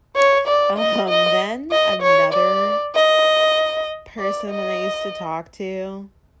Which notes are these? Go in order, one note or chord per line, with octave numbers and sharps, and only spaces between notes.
C#5
D5
D#5
D#5
D#5
C#5
D5
D#5
D5
D#5